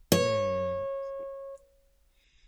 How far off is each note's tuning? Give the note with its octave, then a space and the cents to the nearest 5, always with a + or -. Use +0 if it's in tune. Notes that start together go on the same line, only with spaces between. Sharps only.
C#5 -20